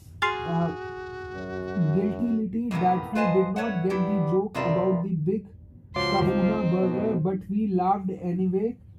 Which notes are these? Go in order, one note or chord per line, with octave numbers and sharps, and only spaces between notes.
F#4 G#4 C6 F6 A6
F#2
A2 C3 A#3 B3
F4 B4 C5 D#5 G#5 A5
A4 B4 C#5 E5 F#5
B3 D4 E4 G4
C3 B3 F4 A#4 D5 E5
C#2 F3 F#3 F4 C6 D6
C4 D#4
D#2 B2